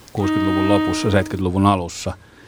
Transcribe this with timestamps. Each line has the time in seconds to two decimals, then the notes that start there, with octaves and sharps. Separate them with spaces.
0.21 D#4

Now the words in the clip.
60-luvun lopussa, 70-luvun alussa,